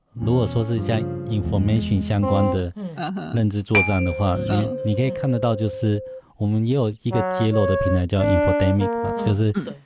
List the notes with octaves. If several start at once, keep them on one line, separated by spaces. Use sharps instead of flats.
E2 B2 C#4
G2 C#3 F3
F1 E2 G#3
F2 C4
G#5 D7
C5
F#3
C#5
D4
A#3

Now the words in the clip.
如果说是像 information 相关的 认知作战的话，你你可以看得到，就是 我们也有一个揭露的平台叫 Infodemic 嘛，就是。